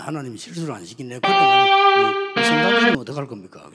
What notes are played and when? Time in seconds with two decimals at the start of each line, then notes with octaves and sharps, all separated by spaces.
1.25 G4
2.37 A#3